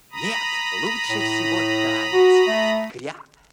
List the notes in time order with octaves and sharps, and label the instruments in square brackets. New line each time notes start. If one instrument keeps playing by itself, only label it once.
[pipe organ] A#5 B5 D#6
[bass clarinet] A2
F#4
A3